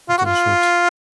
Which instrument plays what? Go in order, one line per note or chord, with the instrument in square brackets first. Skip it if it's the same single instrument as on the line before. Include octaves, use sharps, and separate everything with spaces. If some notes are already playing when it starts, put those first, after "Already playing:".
[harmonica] F4
F#4
F4